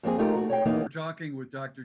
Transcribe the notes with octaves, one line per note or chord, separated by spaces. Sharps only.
F2 F3 A#3 C4 G#4
A3 D#4 F4 G4 A#4
F#4
C#5 D5 G5
E2 E3 A#3 B3 D#4